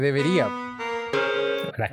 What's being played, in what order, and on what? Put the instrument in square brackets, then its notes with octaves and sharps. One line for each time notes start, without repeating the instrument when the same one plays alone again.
[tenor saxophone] B3
A#3
[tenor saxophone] C#4 [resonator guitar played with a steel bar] G#4 A#4 C5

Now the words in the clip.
debería. O las,